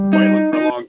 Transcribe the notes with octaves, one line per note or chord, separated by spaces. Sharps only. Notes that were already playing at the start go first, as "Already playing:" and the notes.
Already playing: G3
D#4
D#4